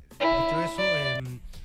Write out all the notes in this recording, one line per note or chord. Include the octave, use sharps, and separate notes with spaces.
E4
D5